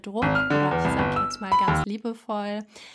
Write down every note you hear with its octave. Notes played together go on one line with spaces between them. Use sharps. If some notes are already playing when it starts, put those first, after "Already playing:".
G#1
F6
D3
E2
C2
G1
E6
B5
D#2